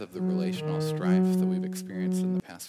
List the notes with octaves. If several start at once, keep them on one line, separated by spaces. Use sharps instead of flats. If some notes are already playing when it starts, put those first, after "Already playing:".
F#3
D#3
F#3
F#3